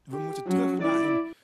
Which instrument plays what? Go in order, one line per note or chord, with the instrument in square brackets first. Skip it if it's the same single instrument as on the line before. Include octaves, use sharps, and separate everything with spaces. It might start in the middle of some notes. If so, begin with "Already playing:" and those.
[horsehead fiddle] G4
F#3 C#4
E4 D5